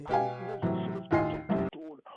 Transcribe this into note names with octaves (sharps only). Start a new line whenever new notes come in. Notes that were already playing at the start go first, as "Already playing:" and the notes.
B2 G4 F5 G#5
A2 C3 E3 F#3
D#2 A2 F4 D#5 G#5 C7
F1 C2 F#2 C3